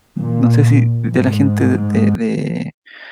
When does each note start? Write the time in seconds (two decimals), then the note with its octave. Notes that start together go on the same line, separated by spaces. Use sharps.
0.19 A#2
1.11 G#2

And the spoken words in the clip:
No sé si de la gente de,